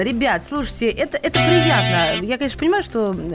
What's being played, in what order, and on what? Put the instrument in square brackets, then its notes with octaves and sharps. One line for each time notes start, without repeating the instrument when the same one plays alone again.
[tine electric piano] B2 E5 F#5 [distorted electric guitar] A3